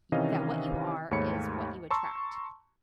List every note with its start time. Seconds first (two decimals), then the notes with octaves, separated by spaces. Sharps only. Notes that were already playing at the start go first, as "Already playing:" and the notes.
0.12 C3 D#3 E3 C#4 D#5 F5
1.11 D#2 G#2 A3 C#5 B5 C#7
1.91 A5 A#5 C6 C#6 E6